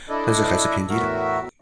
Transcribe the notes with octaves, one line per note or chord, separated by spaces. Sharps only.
D4 E4 A4 D5 D#5
E2 A2 F#4 A#4 E5